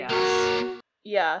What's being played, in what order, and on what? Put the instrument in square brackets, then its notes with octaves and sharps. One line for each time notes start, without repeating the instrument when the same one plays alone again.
[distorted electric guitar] A#3 C#5 [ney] F#4 [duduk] A#4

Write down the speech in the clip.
Yeah. Yeah.